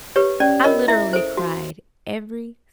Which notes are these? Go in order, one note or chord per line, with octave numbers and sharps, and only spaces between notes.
G4 B4 C#5
C#4 D5
F4 A#4 C#5 D#5
E4 E5
A4 C5
F#4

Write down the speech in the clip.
I literally cried every